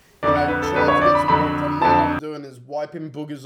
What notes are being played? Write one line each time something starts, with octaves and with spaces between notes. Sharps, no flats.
F2 D3 F#3 D5
F#5
B4
A4
F2 D3 F#3 B4
C#5
D5
B5
F2 D3 F#3 B5
F2 D3 F#3 A5